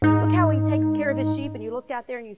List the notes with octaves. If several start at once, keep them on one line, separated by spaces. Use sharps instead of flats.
G#2 D#4